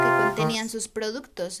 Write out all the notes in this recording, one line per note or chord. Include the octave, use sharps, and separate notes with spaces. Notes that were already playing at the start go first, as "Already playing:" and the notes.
Already playing: C3 F4
D#3